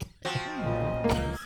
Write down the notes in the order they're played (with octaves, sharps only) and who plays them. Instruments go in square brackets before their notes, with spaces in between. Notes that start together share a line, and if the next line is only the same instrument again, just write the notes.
[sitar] F3 C4 F#4
[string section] B1 A#2 C#3 [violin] D#5
[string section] C#2 A#4 [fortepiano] A#3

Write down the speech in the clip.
Oh mein Gott.